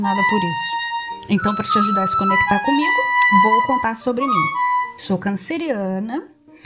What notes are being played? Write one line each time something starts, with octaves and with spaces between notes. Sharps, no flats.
A#5
B5
A#5
F#6
E6
D#6
E6
E6
B5
G#5
A#5
B5
C#6
D#6
C#6
B5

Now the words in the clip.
nada por isso. Então, para te ajudar a se conectar comigo, vou contar sobre mim. Sou canceriana,